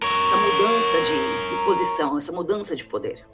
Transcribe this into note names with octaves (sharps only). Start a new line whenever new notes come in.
A#4 C#5